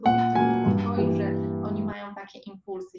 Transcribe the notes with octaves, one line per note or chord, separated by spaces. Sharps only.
A#2 F#5
F#3 A#3 G#5
G2
E3 G3 A#3